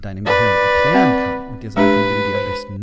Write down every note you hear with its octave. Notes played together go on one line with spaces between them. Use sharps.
B4 D5
C4 E5 F#5
G#3 D4 G4 B4
C5